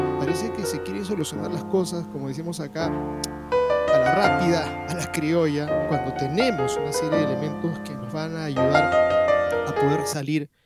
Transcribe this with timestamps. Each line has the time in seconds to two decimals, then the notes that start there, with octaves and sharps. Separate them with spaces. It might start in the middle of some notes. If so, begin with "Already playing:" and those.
Already playing: F2 D3 F3 F#4
0.27 F#4
0.63 A#4
1.35 G#2 F3
2.80 D2 D3 F3
3.52 B4
3.70 D5
3.88 D#5
4.06 F#5
4.24 F2 D3 F3 F5
5.68 D#2 D3 F3 D#5
5.92 F#5
6.16 F#5
6.40 F5
6.58 G#4
6.76 A#4
6.94 B4
7.12 G#2 F3 D5
8.56 F2 F3 D#5
8.75 F5
8.92 D#5
9.10 D#5
9.28 D5
9.52 A#4
9.76 G#4